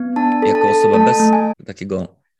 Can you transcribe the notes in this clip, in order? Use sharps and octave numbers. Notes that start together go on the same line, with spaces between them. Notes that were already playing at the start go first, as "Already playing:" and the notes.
Already playing: B3
D4 A5
A4
A5
A4
A3 A5
A3
G#5